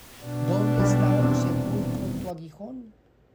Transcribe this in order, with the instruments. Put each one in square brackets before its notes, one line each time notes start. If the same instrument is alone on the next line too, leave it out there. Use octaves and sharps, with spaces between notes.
[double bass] B2 D4
[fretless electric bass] B1 G3
D#1 E2 C3